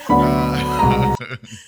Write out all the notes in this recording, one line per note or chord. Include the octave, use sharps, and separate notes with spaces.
D2 D3 F#3 B3 D4 B5
C2 B2 G#3 A#5